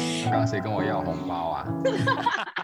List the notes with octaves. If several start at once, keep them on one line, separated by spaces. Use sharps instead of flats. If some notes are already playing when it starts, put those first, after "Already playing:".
Already playing: A2 E3 B3
F#5
F#2 E5 G5
D3 F#3
F#2
C#3 E3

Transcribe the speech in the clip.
刚刚谁跟我要红包啊？